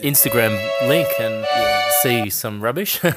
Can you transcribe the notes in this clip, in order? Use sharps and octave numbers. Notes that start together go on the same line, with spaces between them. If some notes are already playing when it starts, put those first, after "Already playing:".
C#5 E5
D5 F#5